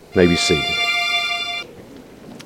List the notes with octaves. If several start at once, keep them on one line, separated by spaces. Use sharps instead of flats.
F5 D6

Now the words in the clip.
May be seated.